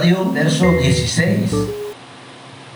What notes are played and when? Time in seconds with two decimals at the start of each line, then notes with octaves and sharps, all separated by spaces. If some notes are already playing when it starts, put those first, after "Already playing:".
0.23 A3 C4
0.63 E2 F#4 B4 A#6 C7
1.26 A2 F3 G3 G#3
1.50 B1 A2 F#3 D4 A4 D6
1.68 G#4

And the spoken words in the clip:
Dios, verso 16.